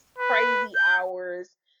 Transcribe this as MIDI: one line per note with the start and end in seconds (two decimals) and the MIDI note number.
0.19 0.64 71
0.75 0.98 91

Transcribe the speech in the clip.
crazy hours.